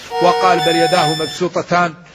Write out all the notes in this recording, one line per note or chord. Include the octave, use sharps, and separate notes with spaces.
A#4 F#5
A6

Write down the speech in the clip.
وقال بل يداه مبسوطتان